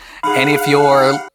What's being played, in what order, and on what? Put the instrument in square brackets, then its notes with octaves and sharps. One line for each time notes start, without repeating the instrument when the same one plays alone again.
[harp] D#4 G#4 [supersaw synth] F5 F#5 [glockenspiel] B5
[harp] D#4 G4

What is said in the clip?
and if you're,